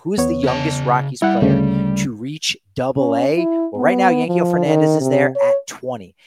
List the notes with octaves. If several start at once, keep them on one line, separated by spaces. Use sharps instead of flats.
E2 B3 C#5
C#3 A5
G3 E4 F#5
D2 C#3 A3
C#4
E4
B3
F3
D#3
C3
C#5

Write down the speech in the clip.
Who is the youngest Rockies player to reach double A? Well, right now, Yanquiel Fernandez is there at 20.